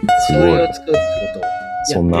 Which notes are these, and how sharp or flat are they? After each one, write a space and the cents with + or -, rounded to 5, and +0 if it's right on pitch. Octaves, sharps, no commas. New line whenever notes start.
F#5 -45
D#5 +35
F#5 -30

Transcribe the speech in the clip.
すそれを。作るってことをやそんな。